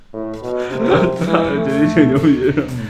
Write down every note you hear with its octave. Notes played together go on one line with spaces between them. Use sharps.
A2
B2
C3
E3
A3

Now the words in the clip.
这这挺牛逼是吧？